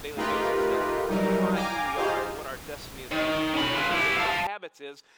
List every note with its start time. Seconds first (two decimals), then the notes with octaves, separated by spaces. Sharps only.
0.16 A3 D#4 F4 G4 A#4 B4
1.08 E3 F#3 G3 D#4 A#4
1.53 F5 G5 G#5 A#5 D6
1.96 D#4 F4 G4 G#4 C5 F5
3.11 D#3
3.53 C#4 B5
3.73 F4 B4
3.91 E4 G4
4.16 F5 A5